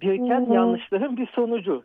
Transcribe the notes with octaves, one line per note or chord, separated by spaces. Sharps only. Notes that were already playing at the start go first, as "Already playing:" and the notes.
B3
A#3